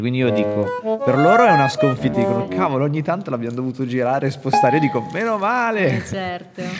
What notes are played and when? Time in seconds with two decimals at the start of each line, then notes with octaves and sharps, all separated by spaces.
0.23 G#2
0.64 B4
0.84 A3
1.00 C#4
1.16 F5
1.47 G#5
1.79 D#5
1.96 D2
2.13 G3
2.45 F#2
4.53 G#5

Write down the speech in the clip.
Quindi io dico, per loro è una sconfitta, dicono Sì. cavolo ogni tanto l'abbiamo dovuto girare e spostare, io dico meno male, Eh, certo.